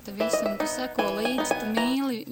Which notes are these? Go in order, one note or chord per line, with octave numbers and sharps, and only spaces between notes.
E3 E5
D#5
E5
B3 D#4
E3 G#5
G#5
B3 D#4
G#5
E3 A#5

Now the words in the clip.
te visu, un tu seko līdzi, tu mīli